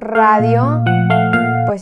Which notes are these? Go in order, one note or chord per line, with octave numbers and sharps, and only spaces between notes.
A3 F5
A#2
A#2
F3 F#5
A3 F5
A#2 F5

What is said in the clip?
radio pues